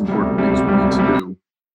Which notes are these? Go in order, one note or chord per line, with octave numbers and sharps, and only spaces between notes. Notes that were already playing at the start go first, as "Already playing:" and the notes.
Already playing: E1
D2 C3 G3
E1
D2 C3 G3
E1
D2 C3 G3
E1
C3 G3